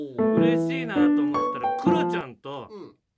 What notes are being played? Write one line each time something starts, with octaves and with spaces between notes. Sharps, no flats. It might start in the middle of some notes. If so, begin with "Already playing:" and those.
A3
E3
D4
C#6
G5
F3